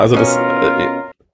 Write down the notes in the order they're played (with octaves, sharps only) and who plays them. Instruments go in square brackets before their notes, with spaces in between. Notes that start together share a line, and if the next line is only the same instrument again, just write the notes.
[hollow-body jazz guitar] B2 C#4 [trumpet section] F4 A#4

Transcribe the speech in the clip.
Also das, äh,